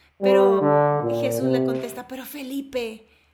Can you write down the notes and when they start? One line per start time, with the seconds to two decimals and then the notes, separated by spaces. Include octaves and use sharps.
0.22 G3
0.61 D3
1.01 A#2
1.40 C3